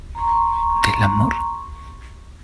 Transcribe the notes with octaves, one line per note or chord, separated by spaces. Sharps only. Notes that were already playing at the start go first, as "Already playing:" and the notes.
A#5 C6 C#6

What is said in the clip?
del amor,